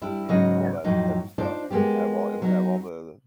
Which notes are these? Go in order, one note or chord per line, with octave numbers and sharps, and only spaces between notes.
G3 D4 E4
G#2 C#3 F#3 D#4 D#5
F2 A2 F#3 D#4
D4 D#4 F4 C5 D5
G#3 A#3 B3 G4
F#3 D#4